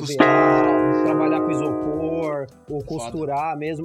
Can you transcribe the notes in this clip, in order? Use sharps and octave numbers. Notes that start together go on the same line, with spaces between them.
D#4 F#4 G#4 A#4 C5 E5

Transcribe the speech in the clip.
costura. trabalhar com isopor, ou costurar mesmo.